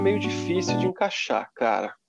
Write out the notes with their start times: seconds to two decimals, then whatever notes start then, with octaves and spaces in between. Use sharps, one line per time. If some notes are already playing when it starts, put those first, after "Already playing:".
Already playing: G#2 F#3 B3 D4
0.24 F#4
0.56 F4
0.68 B2 G#3 B3 D4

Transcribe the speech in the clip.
meio difícil de encaixar, cara.